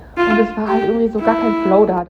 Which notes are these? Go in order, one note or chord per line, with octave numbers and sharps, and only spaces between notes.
F4
G4
E4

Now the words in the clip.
Und es war halt irgendwie so gar kein Flow da.